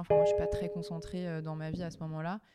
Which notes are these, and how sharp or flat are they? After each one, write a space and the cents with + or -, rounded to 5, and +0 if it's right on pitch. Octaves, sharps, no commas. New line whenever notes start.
G#4 +0 D5 +40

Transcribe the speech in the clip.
Enfin, moi, je suis pas très concentrée euh, dans ma vie à ce moment-là.